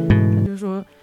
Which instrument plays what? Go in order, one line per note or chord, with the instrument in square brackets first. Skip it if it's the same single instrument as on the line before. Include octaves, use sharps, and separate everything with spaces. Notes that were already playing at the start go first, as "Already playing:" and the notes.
Already playing: [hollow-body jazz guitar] C#3 E3 A3
[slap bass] G#2 B2